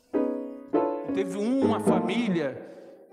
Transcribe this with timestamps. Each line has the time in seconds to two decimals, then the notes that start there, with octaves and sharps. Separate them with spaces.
0.13 B3 C#4 D#4 G#4 B4
0.73 D4 E4 F4 A4 B4 C#5
1.08 C#4
1.62 G#2 A3 G#4
1.86 F3 F#3 A3 A#3 D#4 F4